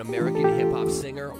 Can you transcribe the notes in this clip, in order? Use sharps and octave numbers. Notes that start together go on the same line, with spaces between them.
G4
E3 A3 D4 F4
G4
A4
G4
F4